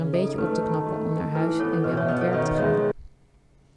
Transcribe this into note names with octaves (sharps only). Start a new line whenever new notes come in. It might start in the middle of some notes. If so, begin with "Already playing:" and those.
Already playing: C#3 C#4
D#4 A4
A3 B4
D#3
A3
A3
E3 B4
B3 A4 C#5
B2 B4 D#5
C#5 E5
B3 B4 D#5
A4 C#5
D#3 B4 D#5
G#3 C#5 E5